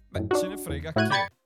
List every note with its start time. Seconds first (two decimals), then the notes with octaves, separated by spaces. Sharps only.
0.15 F#2 A2
0.31 D4 D#4 F#4
0.69 E2
0.96 A2 E4 F#4 F#6 G#6 D#7
1.10 D5 G5 B5 G#6 A6 C#7